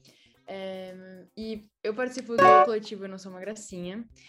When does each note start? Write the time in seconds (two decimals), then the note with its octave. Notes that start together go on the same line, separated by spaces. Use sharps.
2.38 C#5
2.41 F#4
2.44 F#5
2.47 D5